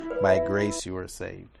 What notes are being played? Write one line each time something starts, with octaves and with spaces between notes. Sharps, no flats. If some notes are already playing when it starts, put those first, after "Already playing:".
Already playing: E4
B4
E5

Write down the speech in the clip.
By grace you are saved.